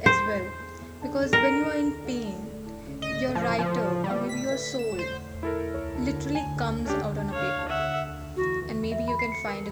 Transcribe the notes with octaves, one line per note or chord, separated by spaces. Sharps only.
C5
A#4
D#5
F3
F3
G3
B6
E7
C5
E4 A4 A#4
G#5
C#4 D4 G4
C#5 F5
E5 F#5
F#4
E5
B5
C7
C#7
A#4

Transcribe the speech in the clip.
as well. Because when you are in pain, your writer or maybe your soul literally comes out on a paper. And maybe you can find a